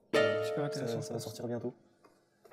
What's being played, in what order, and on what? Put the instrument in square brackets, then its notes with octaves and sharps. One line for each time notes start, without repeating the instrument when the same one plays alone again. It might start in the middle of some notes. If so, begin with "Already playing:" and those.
[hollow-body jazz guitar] A4 D5 D#5 F5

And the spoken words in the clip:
Super intéressant. ça va sortir bientôt.